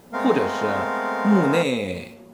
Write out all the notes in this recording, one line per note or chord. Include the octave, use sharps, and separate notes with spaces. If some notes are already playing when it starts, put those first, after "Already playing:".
G#3 A3 B3 C4 A#4 F5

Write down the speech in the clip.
或者是木内